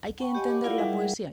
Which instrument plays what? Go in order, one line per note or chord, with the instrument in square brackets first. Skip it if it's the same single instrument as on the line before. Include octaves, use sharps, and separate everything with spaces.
[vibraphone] F#5 G5 A5 B5 C#6
G4 C#5 D#5 G#5
F#5 B5 D6
E4 F4 A#4 D5 F5 F#5
G3 D#4 G#4 E5 F#5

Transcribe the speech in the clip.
Hay que entender la poesía.